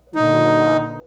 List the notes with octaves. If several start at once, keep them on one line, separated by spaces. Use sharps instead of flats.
A#2 D3 D#4